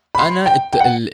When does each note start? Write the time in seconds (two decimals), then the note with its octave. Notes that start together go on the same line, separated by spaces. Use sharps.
0.15 B5
0.19 C6
0.46 G5
0.73 G5
0.80 F#5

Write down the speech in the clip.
أنا الت... ال...